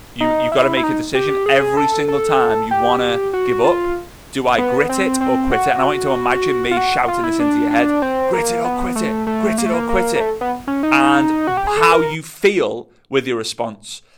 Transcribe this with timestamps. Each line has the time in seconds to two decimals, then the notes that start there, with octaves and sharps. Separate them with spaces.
0.21 D#4
0.52 E4
0.77 E4
0.83 D#4
1.15 G4
1.46 G#4
1.77 A4
2.08 A4
2.71 G4
3.33 F#4
3.64 F4
4.58 B3
4.89 C4
5.21 C4
5.52 F#4
6.71 F4
6.77 F#4
7.08 F4
7.23 E4
7.40 D4
7.71 D4
8.02 C4
8.33 A#3
8.64 B3
8.96 A3
9.27 A3
9.58 A#3
9.66 A3
9.74 A#3
9.89 A#3
10.16 A#3
10.20 A3
10.41 B3
10.67 C#4
10.83 D#4
11.47 F#4
11.57 G4
11.67 G#4
11.77 A4
11.92 A#4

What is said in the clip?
You you've got to make a decision every single time you want to give up. Do I grit it or quit it? And I want you to imagine me shouting this into your head: grit it or quit it, grit it or quit it, and how you feel with your response.